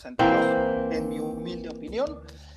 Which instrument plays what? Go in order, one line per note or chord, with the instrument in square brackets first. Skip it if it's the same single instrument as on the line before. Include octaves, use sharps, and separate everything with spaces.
[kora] E3 A#3 C4 C5